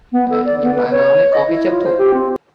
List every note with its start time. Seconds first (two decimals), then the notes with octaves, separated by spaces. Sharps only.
0.12 B3
0.30 A4
0.45 D5
0.63 B3
0.75 B4
0.91 C#5
1.32 D#5
1.48 E4
1.69 F4
1.83 C5
1.98 G4
2.14 C4